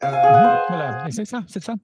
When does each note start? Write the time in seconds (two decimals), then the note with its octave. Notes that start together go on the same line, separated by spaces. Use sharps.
0.02 F5
0.13 G#5
0.23 G#4
0.34 F#5
0.44 C5